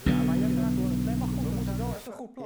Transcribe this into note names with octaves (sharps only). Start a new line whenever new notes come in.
B1 D3 B3